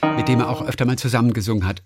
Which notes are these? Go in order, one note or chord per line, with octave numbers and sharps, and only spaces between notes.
D#3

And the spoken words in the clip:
mit dem er auch öfter mal zusammengesungen hat.